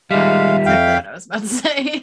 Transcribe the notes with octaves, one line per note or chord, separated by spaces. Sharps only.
D#3 G3 G#3 E5 F5
F2 F5 G5